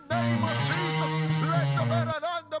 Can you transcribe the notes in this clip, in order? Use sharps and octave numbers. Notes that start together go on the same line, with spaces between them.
A#2
G#2
A#2
C#3
D#3
D#3
C#3
A#2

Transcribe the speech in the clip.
name of Jesus. Let the bererenda,